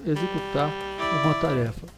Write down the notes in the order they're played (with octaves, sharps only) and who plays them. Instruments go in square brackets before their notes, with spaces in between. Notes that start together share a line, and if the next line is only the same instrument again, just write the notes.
[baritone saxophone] G3
[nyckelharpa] E4 D5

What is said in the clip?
executar uma tarefa.